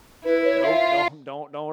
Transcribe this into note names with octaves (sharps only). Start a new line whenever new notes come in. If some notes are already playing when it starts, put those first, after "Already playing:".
E4 B4
C#5
F4 E5